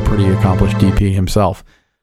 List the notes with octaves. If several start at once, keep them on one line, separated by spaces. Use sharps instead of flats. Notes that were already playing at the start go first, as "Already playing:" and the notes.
Already playing: A2 G3 A4 C5
C5 E5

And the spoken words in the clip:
pretty accomplished DP himself.